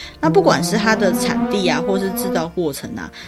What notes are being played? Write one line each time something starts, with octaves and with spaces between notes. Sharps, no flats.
E3
F3
G3
A#3
B3
A#3
B3
B3
B3
A#3
B3